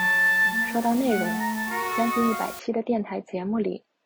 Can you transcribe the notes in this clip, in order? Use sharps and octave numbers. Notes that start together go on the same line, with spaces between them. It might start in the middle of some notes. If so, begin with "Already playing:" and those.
Already playing: F#3 A5
A#3
A3 F#5
A5
A#5
A5
F#4 A#4
A4
D#5
F5